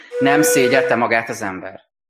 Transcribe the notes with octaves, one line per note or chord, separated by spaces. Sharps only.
B4